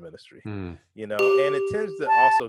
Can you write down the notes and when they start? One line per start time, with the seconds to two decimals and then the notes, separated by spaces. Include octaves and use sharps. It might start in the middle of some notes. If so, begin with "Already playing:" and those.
1.19 G4
2.07 A5